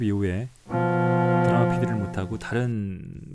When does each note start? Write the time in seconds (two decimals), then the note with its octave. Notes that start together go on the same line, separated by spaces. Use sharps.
0.68 B2 F3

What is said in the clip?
이후에 드라마 PD를 못하고 다른